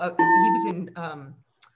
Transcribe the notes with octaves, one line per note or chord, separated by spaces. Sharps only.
E4